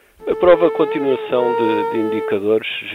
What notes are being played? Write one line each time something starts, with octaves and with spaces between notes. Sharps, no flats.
A4
A#4
A4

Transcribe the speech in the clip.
Aprova a continuação de, de indicadores